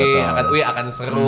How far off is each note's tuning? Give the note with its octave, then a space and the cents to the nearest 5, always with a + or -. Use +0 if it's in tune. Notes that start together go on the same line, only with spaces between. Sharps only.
D#6 +35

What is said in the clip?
betul. Hmm. akan wih akan seru